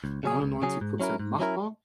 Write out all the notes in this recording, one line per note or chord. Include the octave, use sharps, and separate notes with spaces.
C#2
C#3 F#3 C#4 G#4
C#2
C#3 F#3 C#4 G#4
G#2
F#3 C#4 E4 A#4
G#2
F#3 C#4 E4 A#4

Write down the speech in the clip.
99 Prozent machbar.